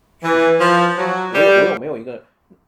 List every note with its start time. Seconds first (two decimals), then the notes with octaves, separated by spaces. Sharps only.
0.22 E3
0.59 F3
0.97 F#3
1.33 G3